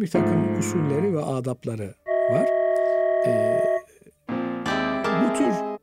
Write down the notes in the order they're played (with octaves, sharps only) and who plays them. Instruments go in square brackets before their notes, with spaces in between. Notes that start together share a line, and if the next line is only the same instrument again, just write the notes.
[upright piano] G#2 F3 A3
[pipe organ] F#4 D#5 E5
[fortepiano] A#2 F3 [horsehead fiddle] C4
[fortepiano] D#2 [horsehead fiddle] G#3 C4 [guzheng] E4 G4 D5
[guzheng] G#3 A5 [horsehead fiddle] C4 E5 [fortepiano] A#4 D6
[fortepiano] D#5 G#5